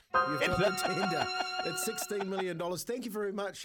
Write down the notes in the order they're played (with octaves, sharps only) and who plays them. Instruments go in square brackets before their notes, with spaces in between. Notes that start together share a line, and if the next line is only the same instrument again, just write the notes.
[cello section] F#4 [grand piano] C5 D#6 G6 [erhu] F6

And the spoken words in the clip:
You've got the tender. It's sixteen million dollars. Thank you very much.